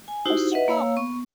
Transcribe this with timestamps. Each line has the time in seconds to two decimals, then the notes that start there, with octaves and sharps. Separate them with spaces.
0.08 G#5
0.26 D#4 E4 F#4 G4 C5
0.52 B4 D#5 E5 F#5
0.68 A#3 C#5 F5 E6
0.96 B3 C#6